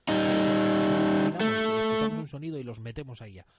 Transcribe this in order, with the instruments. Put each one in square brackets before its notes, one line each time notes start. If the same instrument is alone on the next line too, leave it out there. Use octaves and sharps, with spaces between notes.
[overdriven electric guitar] G3 D#4
A3